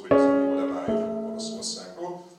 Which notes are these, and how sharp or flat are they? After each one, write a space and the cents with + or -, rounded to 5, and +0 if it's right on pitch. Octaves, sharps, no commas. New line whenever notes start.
C#4 +10 G#4 +0
A3 +35 G#4 +0 E5 +0